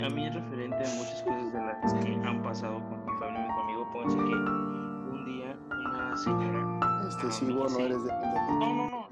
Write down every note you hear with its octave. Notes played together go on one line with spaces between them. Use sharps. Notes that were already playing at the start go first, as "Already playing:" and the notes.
Already playing: A#2 A3
F5
E5
A5
G5
A2 G3 A#3 A5
C#6
F5
G5
A#5
D3 G3 A#3 C#6
D6
F6
E6
F6
E6
F6
E6
A#2 F3 A#3 D6
D6
E6
C#6
F5
G5
A5
D3 A3 A#5